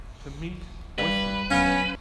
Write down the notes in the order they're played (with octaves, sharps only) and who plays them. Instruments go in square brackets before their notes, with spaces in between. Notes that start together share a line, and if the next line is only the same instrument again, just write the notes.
[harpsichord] G2 [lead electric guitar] B4
[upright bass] D1 F#3 [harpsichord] B3 F5 [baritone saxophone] C#4